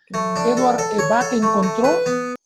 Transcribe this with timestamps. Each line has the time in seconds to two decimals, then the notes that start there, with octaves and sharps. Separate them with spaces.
0.14 A3
0.36 D4
0.57 A4
0.78 A4
0.99 C#5
1.21 A4
1.42 A3
1.63 A3
1.84 B4
2.06 B3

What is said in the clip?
Mm. Edward Bach encontró